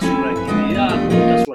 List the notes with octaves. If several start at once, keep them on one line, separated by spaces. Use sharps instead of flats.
C4 C#4 E4 A4 G#5
B4 E5
G#3 D4 B4 D#5 F#5
B3 D#5
E2 A#2 A3 D4 G4
A#3 C#4 D#4 F4 A#4 D#5